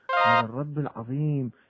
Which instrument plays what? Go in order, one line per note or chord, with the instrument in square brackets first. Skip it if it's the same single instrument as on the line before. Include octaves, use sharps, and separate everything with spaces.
[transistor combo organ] C5
F5
D#5
A#5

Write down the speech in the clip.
هذا الرب العظيم